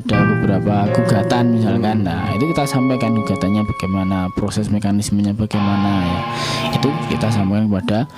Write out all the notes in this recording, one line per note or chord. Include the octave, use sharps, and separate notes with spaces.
A#2 E3 G3 G4
F3 F#3
C#3 C#6
D2 A#2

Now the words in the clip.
ada beberapa gugatan misalkan. Nah itu kita sampaikan gugatannya bagaimana proses mekanismenya bagaimana ya. Itu kita sampaikan kepada